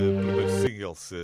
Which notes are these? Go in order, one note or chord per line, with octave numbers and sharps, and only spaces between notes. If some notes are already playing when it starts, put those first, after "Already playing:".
Already playing: G2 G3
G4 A#4